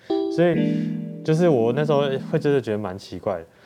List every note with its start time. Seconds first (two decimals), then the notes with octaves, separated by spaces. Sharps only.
0.10 E4 G4
0.54 E3 G#3 A#3 D4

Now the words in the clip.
所以就是我那时候会真的觉得蛮奇怪的，